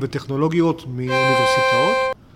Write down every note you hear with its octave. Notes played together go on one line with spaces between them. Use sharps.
C5 G5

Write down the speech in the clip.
וטכנולוגיות מאוניברסיטאות